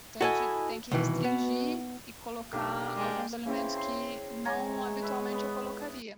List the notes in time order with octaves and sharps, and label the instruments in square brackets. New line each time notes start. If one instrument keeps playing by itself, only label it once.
[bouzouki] E4 D#5 G#5 [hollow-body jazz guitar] F#4 A4
[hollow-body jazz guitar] C2 D#3 E3 [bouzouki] B2
[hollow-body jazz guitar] B3
[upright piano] B1 [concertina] D4 G4 A#4
[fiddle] G#3 [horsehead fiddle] D5 G5
[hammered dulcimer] C#3 E3 C4 [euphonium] C#4
[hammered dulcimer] C6
[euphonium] G#3 [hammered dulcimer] C#5 G#5 A#5
[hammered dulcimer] B4 E5
B3